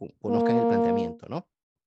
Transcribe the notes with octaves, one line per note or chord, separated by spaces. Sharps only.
A#3